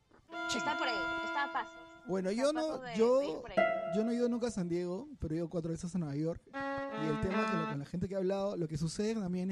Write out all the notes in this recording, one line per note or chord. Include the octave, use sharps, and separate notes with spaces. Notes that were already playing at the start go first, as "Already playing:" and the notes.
E4 F5
E5 F5
C#4
A3
A3